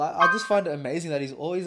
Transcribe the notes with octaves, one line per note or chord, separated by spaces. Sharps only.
C6 C#6 D#6 G6